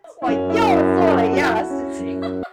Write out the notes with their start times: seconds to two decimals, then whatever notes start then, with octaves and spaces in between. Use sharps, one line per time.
0.22 E4
0.28 F#2 C#4
0.50 E4
0.70 E4
1.01 A4
1.13 F#4
1.33 F#4
1.42 E4
1.70 C#4
1.99 F#2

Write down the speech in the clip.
我又做了一样的事情，